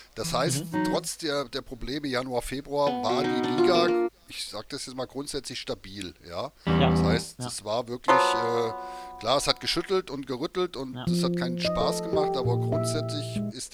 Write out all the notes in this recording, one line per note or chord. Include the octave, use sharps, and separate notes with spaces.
E3 C#4 D#7
F#3 D#4
B3
B2
D#4
D4
F4
A#3
A#3
E2 G3
F3 F#3 B3
F3
D#5
A4
G4
A#2
E5
G#3